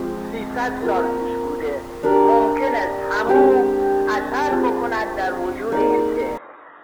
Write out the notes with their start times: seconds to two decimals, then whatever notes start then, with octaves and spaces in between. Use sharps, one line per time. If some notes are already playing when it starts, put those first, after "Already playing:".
Already playing: F3 G#3 C4
0.81 A#3 F4 A#4
2.03 D4 G4 A#4 D5
3.27 G#3 C4 G4
4.49 C4 F4 G#4
5.72 A#3 D#4 G#4 D5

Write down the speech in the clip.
سیصد سال پیش بوده ممکن است همو اثر بکند در وجود این طفل